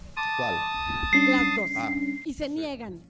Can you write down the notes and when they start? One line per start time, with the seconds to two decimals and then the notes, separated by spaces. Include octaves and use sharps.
0.17 A5 C6 D6 D#6
1.13 G3 C#4 D4 C7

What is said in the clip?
¿Cuál? Las dos. Ah, y se niegan.